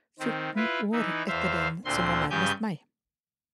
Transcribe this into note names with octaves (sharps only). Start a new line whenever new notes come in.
D#3 C4
E4 F4 B4
E3 D#4 E4
E2 C5 E5 F5
D2 A#2 D3 C4 C6
G2 C#3 G4 G#5 G6